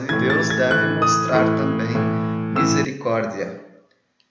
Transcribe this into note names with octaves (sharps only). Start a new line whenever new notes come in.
A2 E3 G#6
A6
G#6
A2 E3 F#6
D#6
A2 E3
A2 E3
A2 E3 E6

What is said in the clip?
de Deus deve mostrar também misericórdia.